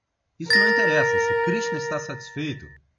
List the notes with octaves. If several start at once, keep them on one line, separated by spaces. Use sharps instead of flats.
A#4 A6 A#6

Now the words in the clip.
Isso não interessa se Krishna está satisfeito.